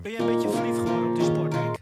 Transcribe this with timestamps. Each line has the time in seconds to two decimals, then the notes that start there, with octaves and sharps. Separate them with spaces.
0.19 A#2 A#3 D#4 A#4
0.44 G#2
0.53 A#2 C#3 A#3 F4 A#4
0.86 F3 A#3 F4 A#4
1.19 D#3 C#4 F4 G#4
1.52 G#3 F4 A#4